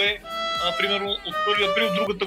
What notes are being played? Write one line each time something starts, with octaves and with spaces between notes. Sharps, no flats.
E5
D#5
D5